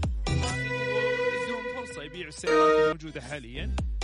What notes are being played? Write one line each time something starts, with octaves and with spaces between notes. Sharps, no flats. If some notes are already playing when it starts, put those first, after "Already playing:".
C3 B4
D#4 A#4 D#5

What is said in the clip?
فيبغوا يدوهم فرصة يبيعوا السيارات الموجودة حاليا.